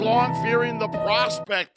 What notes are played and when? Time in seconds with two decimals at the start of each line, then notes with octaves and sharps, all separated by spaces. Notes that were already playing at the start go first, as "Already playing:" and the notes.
Already playing: C3 E3 G3 B3 E5
0.13 A#5
0.17 A5
0.94 D#5